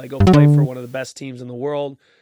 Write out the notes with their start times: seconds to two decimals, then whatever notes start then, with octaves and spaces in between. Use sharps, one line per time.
0.20 G2
0.27 F#3
0.33 D3